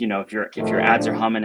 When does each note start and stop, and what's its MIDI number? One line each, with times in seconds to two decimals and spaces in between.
0.58 0.95 45
0.58 0.95 48
0.58 0.95 51
0.58 0.95 53
0.58 0.95 57
0.95 1.19 45
0.95 1.19 48
0.95 1.19 53
0.95 1.19 62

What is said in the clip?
you know if your if your ads are humming